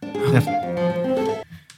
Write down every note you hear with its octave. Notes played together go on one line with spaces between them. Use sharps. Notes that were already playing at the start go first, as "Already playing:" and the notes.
D4
G#4
D4
F5
F2
F3
F3
C4
A4
E5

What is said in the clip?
Det er efter det.